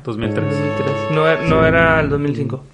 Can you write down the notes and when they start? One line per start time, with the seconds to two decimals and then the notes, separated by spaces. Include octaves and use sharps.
0.23 G#2 A4 C#5
1.47 A1 F2 C3